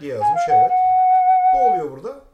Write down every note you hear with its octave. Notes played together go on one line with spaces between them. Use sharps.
G#5
F5
F#5
F#5